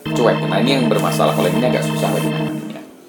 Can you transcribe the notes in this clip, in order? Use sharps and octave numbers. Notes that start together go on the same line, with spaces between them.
D#3 A3 D#4 A5 C6